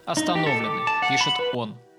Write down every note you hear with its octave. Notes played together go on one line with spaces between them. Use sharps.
D#4
G4
A4
D6
A5
F#5
B5
B4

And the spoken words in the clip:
остановлены, пишет он.